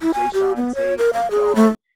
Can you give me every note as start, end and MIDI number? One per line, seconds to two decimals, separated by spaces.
0.01 0.11 64
0.14 0.29 80
0.34 0.52 67
0.56 0.73 59
0.75 0.94 73
0.98 1.11 70
1.13 1.30 77
1.31 1.55 68
1.55 1.68 57